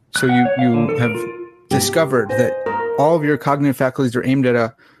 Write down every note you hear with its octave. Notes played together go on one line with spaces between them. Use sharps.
F#6
F#5
C#5
F5
D3
A4
A#4
F4
C3 G4
C5 D#5 G#5
A#4 D#5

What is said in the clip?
So you you have discovered that all of your cognitive faculties are aimed at a,